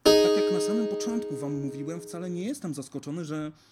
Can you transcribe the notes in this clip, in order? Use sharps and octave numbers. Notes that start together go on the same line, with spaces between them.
D#4 G#4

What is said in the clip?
tak jak na samym początku wam mówiłem, wcale nie jestem zaskoczony, że